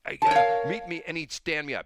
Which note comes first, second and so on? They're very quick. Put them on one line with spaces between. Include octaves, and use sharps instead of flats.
A5 A#4 C#5 F5